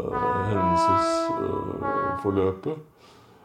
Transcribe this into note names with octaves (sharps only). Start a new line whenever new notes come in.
B3
E4
C#4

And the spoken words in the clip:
hendelsesforløpet